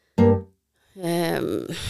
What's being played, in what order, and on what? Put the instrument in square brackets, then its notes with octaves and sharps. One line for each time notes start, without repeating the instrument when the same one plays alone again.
[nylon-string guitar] G2 A#3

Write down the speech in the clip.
Eh,